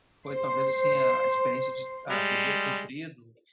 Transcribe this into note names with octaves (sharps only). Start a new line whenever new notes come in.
C5
G3 G#3